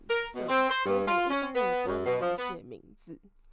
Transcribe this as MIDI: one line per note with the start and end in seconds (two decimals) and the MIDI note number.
0.09 0.27 70
0.35 0.48 47
0.49 0.66 60
0.69 0.83 72
0.85 1.02 43
1.07 1.27 65
1.30 1.46 61
1.55 1.84 59
1.86 2.03 42
2.06 2.16 47
2.21 2.33 53
2.38 2.51 59